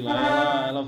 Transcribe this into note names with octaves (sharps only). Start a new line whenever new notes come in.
D4
C4
D4